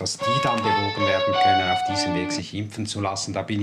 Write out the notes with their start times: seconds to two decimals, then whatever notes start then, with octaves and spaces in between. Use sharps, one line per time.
0.19 C#5
0.63 A4
0.98 C#5
1.33 F#5
1.87 D4